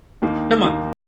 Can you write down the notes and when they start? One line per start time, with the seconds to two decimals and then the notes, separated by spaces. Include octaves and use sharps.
0.22 D#2 D#3 A#3 D#4
0.64 D#2 D#3 A#3 D#4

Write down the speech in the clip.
那么